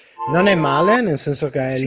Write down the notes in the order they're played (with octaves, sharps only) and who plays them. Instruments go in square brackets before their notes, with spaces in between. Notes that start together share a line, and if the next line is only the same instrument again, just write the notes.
[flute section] F4 A#4 C#5 A5 C6
A5 C6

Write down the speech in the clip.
non è male, nel senso che è Sì.